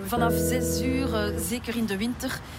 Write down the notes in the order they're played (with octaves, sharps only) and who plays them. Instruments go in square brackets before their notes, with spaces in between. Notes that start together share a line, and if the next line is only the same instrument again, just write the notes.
[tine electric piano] E2 G#3 E4 A#4 B4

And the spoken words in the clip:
Vanaf zes uur, eh, zeker in de winter,